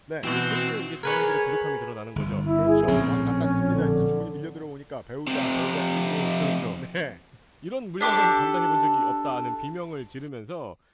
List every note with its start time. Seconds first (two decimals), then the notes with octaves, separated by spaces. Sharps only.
0.24 B2 E3 C4 F#4 C5
1.03 G#4 A#4 B4 C#5 G#5
2.16 G1
2.47 E4
2.68 G#4
2.87 A#1 A2 C4 C#4
3.72 D3
5.27 F2 C3
8.00 D4 G4 A4 D6